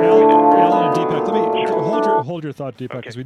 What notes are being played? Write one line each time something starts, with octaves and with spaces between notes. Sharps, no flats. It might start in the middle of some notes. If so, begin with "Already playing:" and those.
Already playing: A2 D3 E3
A3
F3
D#3
B3
F#3
A#2
A3
F#3
E3
D4